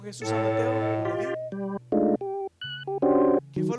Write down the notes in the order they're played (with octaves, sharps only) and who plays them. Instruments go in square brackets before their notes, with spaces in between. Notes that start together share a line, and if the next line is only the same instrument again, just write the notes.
[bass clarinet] A2 [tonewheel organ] A4
[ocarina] C#5
D#5
[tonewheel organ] F4 G4
G3
G#3 A3 D4 D#4 F4
G4
F#6
G4
C#4 D4 F#4 G4 C5
D#3 F#3